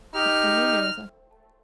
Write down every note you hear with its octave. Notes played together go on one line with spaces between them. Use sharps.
D#4 G4 F6